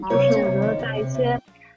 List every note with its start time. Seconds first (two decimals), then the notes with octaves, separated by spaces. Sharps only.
0.10 C3 C#5
0.27 A#3
0.44 C3
0.62 D#3
0.79 C3
0.97 C3
1.14 C3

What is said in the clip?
就是我觉得在一些。